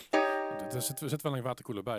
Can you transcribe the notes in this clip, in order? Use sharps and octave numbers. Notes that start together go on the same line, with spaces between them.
D#4 G4 C#5 D#5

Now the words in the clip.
Er zit, er zit wel een waterkoeler bij.